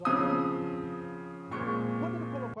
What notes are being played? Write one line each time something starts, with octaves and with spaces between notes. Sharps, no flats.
C#3 F3 C4 D#6
A#2 G#3 C4 C#6